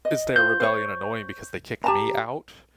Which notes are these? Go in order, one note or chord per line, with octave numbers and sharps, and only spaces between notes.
D#5
F4 C5 G6
C5 C#5
G4 A5 A#5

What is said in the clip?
is their rebellion annoying because they kicked me out